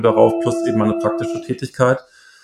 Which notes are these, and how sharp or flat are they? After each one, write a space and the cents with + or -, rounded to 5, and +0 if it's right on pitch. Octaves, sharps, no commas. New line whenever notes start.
E4 +45 E5 +0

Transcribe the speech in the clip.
darauf, plus eben meine praktische Tätigkeit.